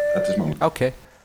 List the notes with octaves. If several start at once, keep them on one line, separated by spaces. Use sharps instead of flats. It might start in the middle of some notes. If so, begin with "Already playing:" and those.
Already playing: D5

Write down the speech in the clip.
at this moment. Okay.